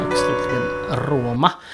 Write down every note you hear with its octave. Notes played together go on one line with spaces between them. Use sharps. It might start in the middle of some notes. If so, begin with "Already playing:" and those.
Already playing: F#2 D3 F#3 D5
B4
C#5
B4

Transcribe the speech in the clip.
och slutligen Roma.